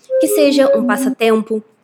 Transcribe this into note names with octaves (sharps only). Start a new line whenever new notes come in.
C5
G#4
D4
C#5
B3
C4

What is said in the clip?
que seja um passatempo,